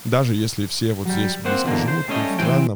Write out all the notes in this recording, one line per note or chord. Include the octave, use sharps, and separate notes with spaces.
F#3 G3
A#3 C4 C5 F#5
E2 B2 D3 A#3
C5
G3 A3 C#4 C#5 D#5
E3 F#3 C4 G5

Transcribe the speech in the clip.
Даже если все вот здесь близко живут, ну, странно.